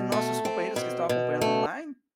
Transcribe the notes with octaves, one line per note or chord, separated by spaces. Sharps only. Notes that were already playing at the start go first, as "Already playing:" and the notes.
Already playing: B2
A3
C4
B2
B2
A3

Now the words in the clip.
nossos companheiros que estão acompanhando online,